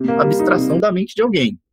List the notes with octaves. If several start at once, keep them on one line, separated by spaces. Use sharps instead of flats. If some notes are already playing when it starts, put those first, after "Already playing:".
Already playing: C3
A#3
G3
D#4
C3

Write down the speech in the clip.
abstração da mente de alguém.